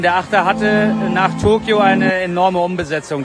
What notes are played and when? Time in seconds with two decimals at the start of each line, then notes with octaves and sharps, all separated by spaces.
0.23 E3 A3 C4
1.63 D#3 G3 A#3 C#4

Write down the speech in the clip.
Der Achter hatte nach Tokio eine enorme Umbesetzung.